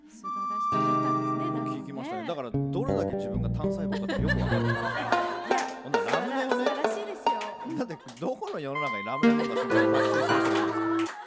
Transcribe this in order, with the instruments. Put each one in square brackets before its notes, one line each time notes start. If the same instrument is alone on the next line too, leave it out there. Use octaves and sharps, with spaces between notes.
[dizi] D6
[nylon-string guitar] C3 D#3 G#3
[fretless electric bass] C#3
G2
G3
A#1
G3
B1
A#2
[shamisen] F4
C4
A#4
C#5
B4
D5
A3
A#5
[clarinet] C6
[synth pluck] A#3 [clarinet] G4
[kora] A2 B4 [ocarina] C5
[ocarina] E4 [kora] D#5 F5 G5 [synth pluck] F#6
[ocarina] E4 [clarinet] A4